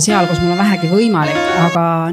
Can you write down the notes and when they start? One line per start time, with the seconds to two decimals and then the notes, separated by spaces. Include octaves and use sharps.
0.09 F4 F5
1.22 D#4 C#5
1.35 F4
1.48 F#4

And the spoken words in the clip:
seal, kus mul on vähegi võimalik, aga